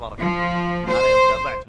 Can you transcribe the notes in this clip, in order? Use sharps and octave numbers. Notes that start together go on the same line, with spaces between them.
F3
C5